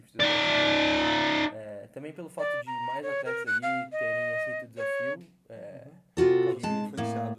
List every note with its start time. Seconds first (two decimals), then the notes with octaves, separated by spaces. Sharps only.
0.20 D#4 D5
2.39 D5
2.67 A#5
3.03 C#5
3.26 A#4
3.47 F#6
3.63 F5
3.92 D#5
4.77 C#5
6.17 C3 F4 F#4 A4
6.63 G#3 A5
6.97 A2 A#3